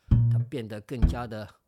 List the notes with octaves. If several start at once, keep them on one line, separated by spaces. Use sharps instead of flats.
A#2
E2